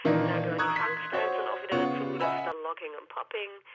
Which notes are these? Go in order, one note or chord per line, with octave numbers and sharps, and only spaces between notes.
A#2 D#3 E3 A#3 D4 D#4
A#5 C#6 D#6 E6 F#6 G#6
C6 B6
F#4 C5 C#5
C#3 B3 F4 F#5 C#6
D#5 E5 F#5 G#5 B5 E6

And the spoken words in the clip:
Da gehören die Funk-Styles dann auch wieder dazu. Das ist dann Locking und Popping.